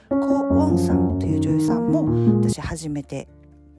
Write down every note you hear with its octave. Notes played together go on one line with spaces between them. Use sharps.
C#4
C#4
F#2
F3
F#2
F#2
D#3
D#3
A#3
D#3
A#2
G#3